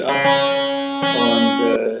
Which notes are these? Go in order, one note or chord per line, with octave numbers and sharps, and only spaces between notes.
C#3
C#4
C#4